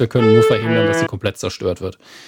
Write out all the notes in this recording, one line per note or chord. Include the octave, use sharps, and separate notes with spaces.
A4
E3